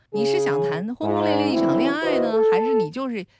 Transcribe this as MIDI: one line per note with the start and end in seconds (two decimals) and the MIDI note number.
0.13 0.78 49
0.13 0.78 68
1.02 1.48 44
1.52 1.90 50
1.52 1.90 52
1.52 1.90 54
1.52 1.90 60
1.52 1.90 64
2.01 2.26 51
2.01 2.26 64
2.01 2.26 66
2.01 2.26 71
2.01 2.26 72
2.01 2.26 75
2.33 2.82 69